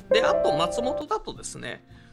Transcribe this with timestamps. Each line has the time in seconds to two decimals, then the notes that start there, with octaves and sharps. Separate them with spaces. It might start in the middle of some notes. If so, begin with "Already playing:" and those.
0.11 C5
0.22 D5
0.33 E5
0.44 G5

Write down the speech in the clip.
で、あと松本だとですね、